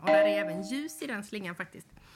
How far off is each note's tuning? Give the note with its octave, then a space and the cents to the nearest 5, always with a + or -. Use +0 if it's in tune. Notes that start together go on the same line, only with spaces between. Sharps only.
D#4 +0 D#5 +0 G5 +0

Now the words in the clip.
Och där är även ljus i den slingan faktiskt.